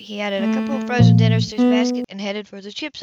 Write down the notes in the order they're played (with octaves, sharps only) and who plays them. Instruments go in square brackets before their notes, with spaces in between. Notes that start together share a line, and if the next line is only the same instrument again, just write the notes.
[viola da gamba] A3
[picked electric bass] A#2 F3 A#3
[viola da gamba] B3